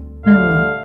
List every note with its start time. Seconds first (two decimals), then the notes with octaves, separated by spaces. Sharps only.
0.25 D3 G3 A3 F5